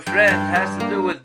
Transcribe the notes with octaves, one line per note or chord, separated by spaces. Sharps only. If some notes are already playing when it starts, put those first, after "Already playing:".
G2 G5
G2 G5
G2
A#3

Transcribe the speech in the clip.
friend has to do with